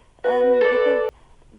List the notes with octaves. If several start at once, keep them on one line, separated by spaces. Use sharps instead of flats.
F#4 B4
A4 D5